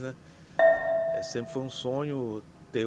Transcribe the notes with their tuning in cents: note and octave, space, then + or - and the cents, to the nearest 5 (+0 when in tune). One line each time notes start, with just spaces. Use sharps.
E5 +0